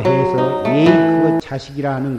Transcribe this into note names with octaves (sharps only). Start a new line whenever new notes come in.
F#3
D#4
A3
E3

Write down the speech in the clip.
해서 예의 그 자식이라는